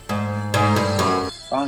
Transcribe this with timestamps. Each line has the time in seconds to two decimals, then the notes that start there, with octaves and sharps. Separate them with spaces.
0.09 G#2
0.54 G#2
0.76 G2
0.99 F#2